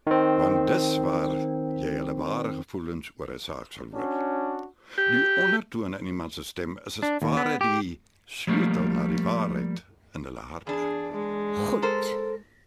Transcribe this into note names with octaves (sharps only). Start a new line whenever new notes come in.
D#3 C4
C#4 D4 F#4
G4
D4
D#2
B3
G4
F3 G3 A3 A#3
E2 D4 G#4
G#3
A4 A#4 C5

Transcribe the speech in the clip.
want dis waar jy hulle ware gevoelens oor 'n saak sal hoor." Die ondertoon in iemand se stem is as ware die sleutel na die waarheid in hulle harte. Goed.